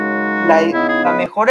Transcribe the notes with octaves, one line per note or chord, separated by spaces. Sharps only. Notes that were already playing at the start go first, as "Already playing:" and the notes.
Already playing: F#2 C#3 G#3 D#4 F#4
C#3 G#3 B3 D#4 E4
E4 G#4
G#4 B4